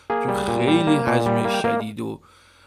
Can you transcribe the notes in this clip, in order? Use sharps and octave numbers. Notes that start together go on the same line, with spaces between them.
A#3 G#4
G3
A#2
G3
A#3
A#2
G3
A#3
G5
A#3 F5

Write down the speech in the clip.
چون خیلی حجم شدید و